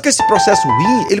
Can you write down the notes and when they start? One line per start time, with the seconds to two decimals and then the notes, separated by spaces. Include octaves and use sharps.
0.19 A5
0.36 G5
0.52 A5
0.69 B5
0.85 A5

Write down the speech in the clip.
que esse processo ruim, ele